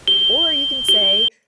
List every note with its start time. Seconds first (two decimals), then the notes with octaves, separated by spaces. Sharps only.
0.08 G7
0.89 G7